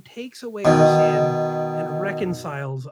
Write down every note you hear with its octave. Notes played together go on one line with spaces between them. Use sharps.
B2 D#3